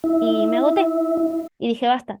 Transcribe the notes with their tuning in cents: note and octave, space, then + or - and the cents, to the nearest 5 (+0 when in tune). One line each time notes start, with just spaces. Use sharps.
E4 -15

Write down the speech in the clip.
Y me agoté. Y dije, basta.